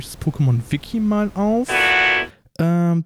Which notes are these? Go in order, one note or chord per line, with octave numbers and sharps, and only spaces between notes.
A#2 D3 B3 E4 F#4